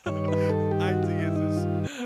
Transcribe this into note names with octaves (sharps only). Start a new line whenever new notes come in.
G2 D#3 C#5
B4
A4
G4
F#4
F4
E4
D#4
F4